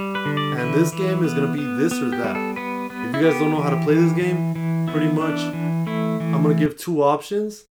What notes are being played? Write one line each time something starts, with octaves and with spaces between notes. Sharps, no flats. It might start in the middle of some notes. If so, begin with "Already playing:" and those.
Already playing: G3
B4
D3
D5
E3 B4
E3
B3
B3
B3
G4
G3
A4
B3 B4
B3
E4
B3 G4
E3
E3
E3
E3
B3 E4
E3 D4
E3
A3 E4
E3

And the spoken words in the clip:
And this game is gonna be this or that. If you guys don't know how to play this game, pretty much I'm gonna give two options.